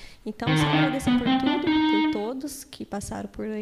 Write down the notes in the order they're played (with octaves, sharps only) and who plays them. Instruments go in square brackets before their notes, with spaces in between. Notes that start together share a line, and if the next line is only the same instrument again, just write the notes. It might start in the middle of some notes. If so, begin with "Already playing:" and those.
[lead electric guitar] D#3
D3
D#3
B3
C4
D4
D#4